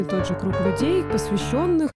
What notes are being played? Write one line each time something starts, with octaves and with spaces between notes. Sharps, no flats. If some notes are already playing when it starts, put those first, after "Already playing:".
Already playing: D3
D5
G1 C#5
G1 C#5
A#4
D3
D2 A4
D2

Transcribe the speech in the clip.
и тот же круг людей, посвященных,